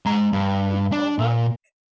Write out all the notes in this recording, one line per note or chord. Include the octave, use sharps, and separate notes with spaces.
G#3 A#5
G2
D4
A#2